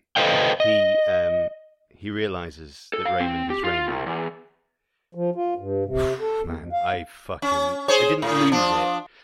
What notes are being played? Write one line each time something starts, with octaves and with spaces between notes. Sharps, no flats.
A4 B4 C5 D#5 F5 G5
D#5
A4
F5
C4
G4
F4
C2
E2
F3
F4
G2
C3
A4
E2
F2
F5
C#4
G#4 C5 C#5
A2
F3 D4